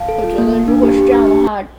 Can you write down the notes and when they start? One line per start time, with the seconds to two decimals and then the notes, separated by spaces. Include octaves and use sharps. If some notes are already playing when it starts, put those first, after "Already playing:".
Already playing: F5 A5
0.09 A4
0.23 F4
0.38 A#3
0.53 A#3
0.68 D4
0.83 G4
0.98 G4
1.12 D4
1.27 G4